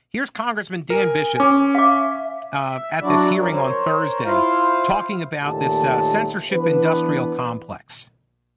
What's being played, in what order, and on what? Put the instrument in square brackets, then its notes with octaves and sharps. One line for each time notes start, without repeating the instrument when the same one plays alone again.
[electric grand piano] A#4 [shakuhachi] G#5
[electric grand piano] C#4 [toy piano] D6
[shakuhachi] E5 [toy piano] F5 D6
[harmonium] E5
F#3 D4 E4 F#4 D5
F2 C#4 A#4
A#4 C5 C#5
E4 F4 C5 F5
[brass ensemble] D#2 A#2 A3 A#3 G4 A5
E3 B3 D4 B4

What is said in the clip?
Here's Congressman Dan Bishop uh, at this hearing on Thursday talking about this uh, censorship industrial complex,